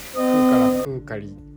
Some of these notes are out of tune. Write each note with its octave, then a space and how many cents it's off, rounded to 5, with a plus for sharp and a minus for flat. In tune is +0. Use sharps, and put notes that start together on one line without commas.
C4 -40 D#5 -25